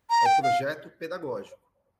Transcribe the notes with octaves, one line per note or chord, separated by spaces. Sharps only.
A#5
G5
F5